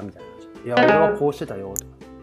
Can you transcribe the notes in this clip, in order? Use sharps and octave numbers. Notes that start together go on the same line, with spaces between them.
B3
D#4
G#3